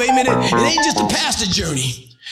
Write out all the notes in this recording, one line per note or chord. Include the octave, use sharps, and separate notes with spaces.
G5
B1
A#2
A5
G#2